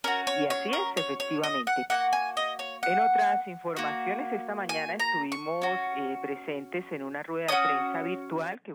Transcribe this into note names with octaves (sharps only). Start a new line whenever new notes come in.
C#4 F#4 A#4
C#5
C#5
A#4
C#5
C#5
D#5
F#5
A#3 D#4 F#4 F#5
G#5
D#5
C#5
F#5
A#3 F#4
G#5
A#5
C#6
C#4 F#4
C#4 F#4 D#6